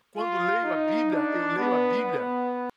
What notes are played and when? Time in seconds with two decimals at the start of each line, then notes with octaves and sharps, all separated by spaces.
0.17 F4
0.65 D#4
1.12 D4
1.58 B3
2.05 B3